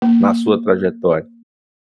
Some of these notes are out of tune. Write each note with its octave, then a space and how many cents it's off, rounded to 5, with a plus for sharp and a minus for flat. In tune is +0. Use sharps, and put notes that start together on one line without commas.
A#3 -5